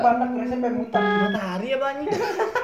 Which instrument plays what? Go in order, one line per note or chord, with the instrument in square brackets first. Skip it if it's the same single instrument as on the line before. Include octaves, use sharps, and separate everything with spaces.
[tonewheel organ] B3
[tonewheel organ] G3 G#6 [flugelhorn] G#4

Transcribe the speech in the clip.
Banak rasanya pengen muntah. Matahari apa anjing?